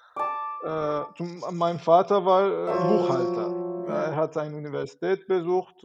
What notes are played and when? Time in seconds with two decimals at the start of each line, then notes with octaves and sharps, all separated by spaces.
0.16 A5 D6
2.67 F3 F#3 E5